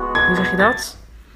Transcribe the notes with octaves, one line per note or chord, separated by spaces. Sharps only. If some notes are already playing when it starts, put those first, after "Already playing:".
Already playing: G#3 B3 F#4
G#6
G#6
A6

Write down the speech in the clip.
hoe zeg je dat?